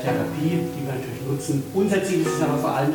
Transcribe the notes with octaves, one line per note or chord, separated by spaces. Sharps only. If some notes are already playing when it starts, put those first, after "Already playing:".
G#2 E3 C#4 B4 F#5
C4 F#4 A#4 D#6 A6